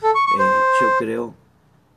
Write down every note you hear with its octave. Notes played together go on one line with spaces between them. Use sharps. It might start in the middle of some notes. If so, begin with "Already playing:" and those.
A4
C#6
C#6
C5